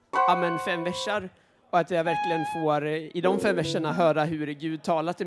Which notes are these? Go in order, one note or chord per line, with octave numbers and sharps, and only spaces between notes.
C5 F#5 B5 C#6
G#5
C4 F4 F#4 A4 A#4 C#5
D3 E4 B4
B3 D#5 F6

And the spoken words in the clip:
ja, men fem versar och att jag verkligen får eh, i de fem verserna höra hur Gud talar till